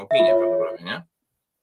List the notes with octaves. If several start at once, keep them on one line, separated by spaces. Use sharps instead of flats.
E5
F4
C#5